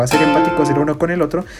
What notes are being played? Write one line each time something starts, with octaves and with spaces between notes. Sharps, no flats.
F3 A4